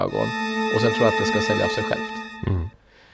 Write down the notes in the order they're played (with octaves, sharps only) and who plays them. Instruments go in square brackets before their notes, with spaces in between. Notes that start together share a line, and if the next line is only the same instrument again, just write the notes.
[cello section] A3 A#3 A4 [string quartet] A5 D#6 A#6